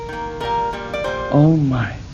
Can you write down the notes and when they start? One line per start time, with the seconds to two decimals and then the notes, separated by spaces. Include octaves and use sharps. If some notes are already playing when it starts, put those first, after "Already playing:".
Already playing: A#4
0.09 D#3 A#3
0.40 A#2 G3 A#3 A#4
0.73 A#2 G3 A#3
0.93 D5
1.04 A#2 G3 A#3 C5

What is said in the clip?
Oh my.